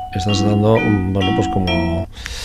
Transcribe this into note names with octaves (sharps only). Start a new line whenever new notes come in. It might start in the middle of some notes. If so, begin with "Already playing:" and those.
Already playing: F#5
F#3 C#4 E4
F#3 A#3 D#4 F#4
F#3 A#3 C#4 E4 F#5
F#3 A#3 E4 E5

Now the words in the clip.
Estás dando, mm, bueno, pues como